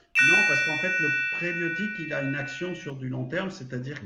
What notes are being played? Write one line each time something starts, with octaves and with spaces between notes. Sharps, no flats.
F#6 A#6 D7 E7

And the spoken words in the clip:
Non, parce qu'en fait, le prébiotique, il a une action sur du long terme, c'est-à-dire